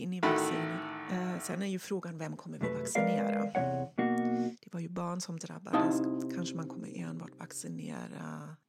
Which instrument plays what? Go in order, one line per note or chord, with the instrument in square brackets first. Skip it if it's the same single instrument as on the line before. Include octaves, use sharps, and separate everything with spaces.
[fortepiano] A1 D#3 A3 F#4 A4 B5
[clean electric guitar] C2 F#2 A3 B4
G#3 A#4 B4 D5 F5
E2 C3 D#3 A#3 C#5 F#5
B1 B2 A#3 F#4
[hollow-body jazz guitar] C3 D#4 E4 F5 A5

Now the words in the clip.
in i vaccinet. Eh, sen är ju frågan, vem kommer vi vaccinera? Det var ju barn som drabbades. Kanske man kommer enbart vaccinera